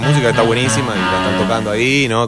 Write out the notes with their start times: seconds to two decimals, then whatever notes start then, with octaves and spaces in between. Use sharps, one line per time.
0.03 D3
0.34 B2
0.65 A2
0.95 F#2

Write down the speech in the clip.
música que está buenísima y la están tocando ahí, ¿no?